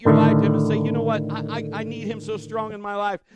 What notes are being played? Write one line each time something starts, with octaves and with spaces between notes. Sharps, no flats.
A2 D3 D#3 A3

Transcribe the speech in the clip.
your life to Him and say, you know what, I, I, I need Him so strong in my life.